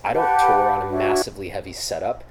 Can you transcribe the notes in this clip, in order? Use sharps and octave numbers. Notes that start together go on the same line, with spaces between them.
G4 B4 F#5 A5
D4 F#4 C#5 E5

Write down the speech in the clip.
I don't tour on a massively heavy setup.